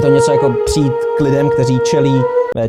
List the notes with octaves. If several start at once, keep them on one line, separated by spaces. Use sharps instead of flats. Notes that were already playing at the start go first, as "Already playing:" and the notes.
Already playing: A#4
G#4
A#4
A#4
A#4
B4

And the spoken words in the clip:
to něco jako přijít k lidem, kteří čelí ve